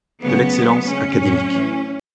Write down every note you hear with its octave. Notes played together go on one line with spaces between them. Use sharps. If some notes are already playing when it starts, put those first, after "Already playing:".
C#3 F#3 A3 B3
B2 F#3 A3
C#3 G#3 C#4
A2 F#3 A3
A2 E3 A3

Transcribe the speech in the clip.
de l'excellence académique.